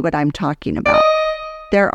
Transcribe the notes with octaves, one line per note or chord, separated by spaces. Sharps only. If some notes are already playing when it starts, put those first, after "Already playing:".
D5
D#5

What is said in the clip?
what I'm talking about. There